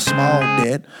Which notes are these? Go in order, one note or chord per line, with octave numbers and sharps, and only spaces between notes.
C#3 G#3 C4 C5
G#4